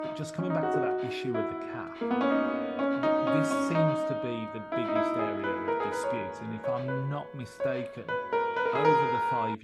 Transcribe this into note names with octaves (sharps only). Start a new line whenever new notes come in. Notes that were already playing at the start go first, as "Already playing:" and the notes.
Already playing: D#4
C#4
D#4
F#4
F#4
E4
A#3
B3
C#4
D#4
C#4
D#4
C#4
C#4
D#4
E4
D#4
E4
G#4
B4
A#4
G#4
B4
C#5
C#5
B4
C#5
B4
A#4
B4
A#4
G#4
A#4